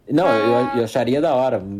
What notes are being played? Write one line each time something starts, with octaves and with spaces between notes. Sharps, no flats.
C#4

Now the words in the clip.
Não, eu, eu acharia da hora.